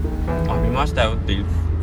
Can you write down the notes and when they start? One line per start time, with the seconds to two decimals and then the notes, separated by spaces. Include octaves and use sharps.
0.04 D#3
0.28 E2
0.52 E2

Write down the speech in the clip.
あ見ましたよって言